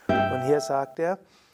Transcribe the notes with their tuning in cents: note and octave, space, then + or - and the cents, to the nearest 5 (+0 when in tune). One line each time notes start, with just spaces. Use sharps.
E5 +0 G5 +0